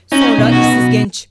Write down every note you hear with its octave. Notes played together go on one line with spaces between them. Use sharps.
C#4 D#4
B2
F#4
B2